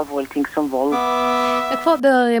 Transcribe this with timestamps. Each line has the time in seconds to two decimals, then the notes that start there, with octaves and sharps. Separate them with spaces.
0.92 B3 E5 D6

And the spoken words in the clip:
alvorlige ting som vold. Ja, hva bør